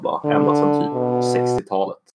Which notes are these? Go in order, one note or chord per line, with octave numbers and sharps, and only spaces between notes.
D3
B2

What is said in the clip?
bla. Ända sedan typ 60-talet.